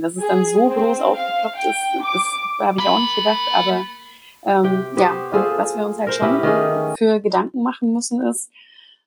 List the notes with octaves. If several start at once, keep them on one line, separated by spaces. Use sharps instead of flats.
G#4
C4
F5
G5
D6
A#3 B5
C3 G4 G5
B3 G4 C5 C#5
F4 G#4 A4 C5
A#4 C5
B3 C#4 E4 G4
D#3 A3 C#4 G#4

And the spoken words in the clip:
Dass es dann so groß aufgeploppt ist, das habe ich auch nicht gedacht. Aber ähm, ja, und was wir uns halt schon für Gedanken machen müssen, ist,